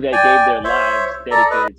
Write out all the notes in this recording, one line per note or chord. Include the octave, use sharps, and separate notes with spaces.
D5 G5 G#5
C5 C#5 E5
A4 D5 A#5
B4 D#5